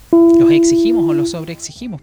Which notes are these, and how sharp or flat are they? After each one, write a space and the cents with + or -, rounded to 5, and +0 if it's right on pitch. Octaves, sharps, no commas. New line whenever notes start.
E4 +30